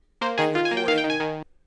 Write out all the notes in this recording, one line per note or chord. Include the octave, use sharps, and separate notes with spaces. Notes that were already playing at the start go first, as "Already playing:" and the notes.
A#3 C5
D#3 G#4
F4
G#5
A#3
G5
D#3 F5
G5
D#3
G#5
D#3